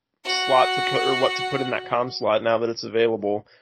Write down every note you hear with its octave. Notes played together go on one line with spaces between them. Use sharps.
F#4 F#5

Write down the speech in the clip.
slot to put or what to put in that com slot now that it's available,